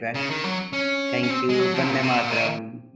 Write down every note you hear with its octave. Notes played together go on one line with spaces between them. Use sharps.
C#3
D#3
F#3
C#4
C#4
C4
G#3
F#3
F3
A#2
C3
A#2
D#3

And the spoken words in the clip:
back. Thank you. Bande matram